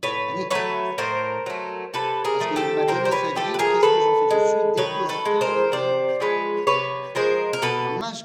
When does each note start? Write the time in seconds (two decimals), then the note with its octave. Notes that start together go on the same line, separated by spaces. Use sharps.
0.03 A2 B4 C#5
0.51 F#3 A3 B4 C#5
0.98 A2 A#4 C5
1.46 F#3 A3
1.94 C3 A4 B4
2.25 G#4 A#4
2.40 F3 A3
2.56 G4 A4
2.88 C3 A#4 C5
3.05 C5
3.11 B4 C#5
3.35 F3 A3 G4 A4
3.54 B4
3.59 G#4 A#4
3.83 D#3 A4 B4
4.31 G#3
4.77 D#3 B4 C#5
5.09 A4 B4
5.25 G#3
5.41 A#4 C5
5.72 C3 C5 D5
6.20 F3 G#3 B4 C#5
6.67 C3 B4 C#5
7.15 F3 G#3 A#4 C5
7.53 A#4
7.62 B2 A4 B4